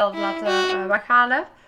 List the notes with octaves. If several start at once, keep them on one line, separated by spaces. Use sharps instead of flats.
E4
F#4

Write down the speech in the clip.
al het laten eh, weghalen.